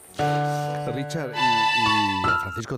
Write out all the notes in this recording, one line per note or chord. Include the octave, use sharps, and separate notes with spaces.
D3
A5 B5
C#6
E6 F6